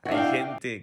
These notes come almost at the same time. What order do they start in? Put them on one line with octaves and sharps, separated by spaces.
F#4 E4 D4 F5 G5